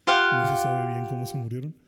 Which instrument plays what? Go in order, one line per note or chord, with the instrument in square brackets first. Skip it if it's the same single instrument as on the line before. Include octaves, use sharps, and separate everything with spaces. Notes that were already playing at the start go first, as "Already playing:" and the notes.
[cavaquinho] F4 G4 F5 F#5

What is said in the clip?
no se sabe bien cómo se murieron.